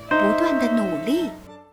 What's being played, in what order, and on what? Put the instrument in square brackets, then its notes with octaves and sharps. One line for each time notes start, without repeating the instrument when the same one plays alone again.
[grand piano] D#4 [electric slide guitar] C5 [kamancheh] E5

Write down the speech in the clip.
不断的努力，